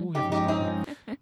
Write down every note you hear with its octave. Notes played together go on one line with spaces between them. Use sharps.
G2 F3 G#3 C#4 D#4 G4
D#4 G4
C4 D#4